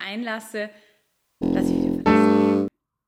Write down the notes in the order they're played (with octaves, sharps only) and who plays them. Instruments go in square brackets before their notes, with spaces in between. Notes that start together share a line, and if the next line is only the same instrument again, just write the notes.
[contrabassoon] F1
[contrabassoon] G2 [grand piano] A3 A4